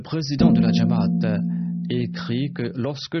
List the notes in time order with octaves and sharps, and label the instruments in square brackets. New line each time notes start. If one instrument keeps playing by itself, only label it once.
[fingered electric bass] F3 A3 A#3